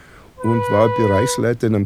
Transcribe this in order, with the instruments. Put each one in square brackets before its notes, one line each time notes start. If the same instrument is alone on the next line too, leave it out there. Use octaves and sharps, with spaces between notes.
[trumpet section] B4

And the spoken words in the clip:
und war Bereichsleiter in einem